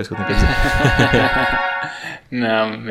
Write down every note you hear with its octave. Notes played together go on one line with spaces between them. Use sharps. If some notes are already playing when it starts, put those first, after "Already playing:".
C#5 F5 F#5 G#5 A#5